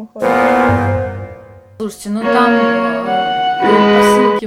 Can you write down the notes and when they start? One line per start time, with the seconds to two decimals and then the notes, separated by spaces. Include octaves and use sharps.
0.21 E2 A#2 B3 C5
0.69 G2
2.21 A#3 C#5
3.07 F#5
3.62 G#3 B4